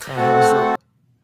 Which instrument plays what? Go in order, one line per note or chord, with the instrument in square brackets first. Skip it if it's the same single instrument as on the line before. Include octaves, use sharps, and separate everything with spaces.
[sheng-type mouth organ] A3 C4 F#4 A4 F#5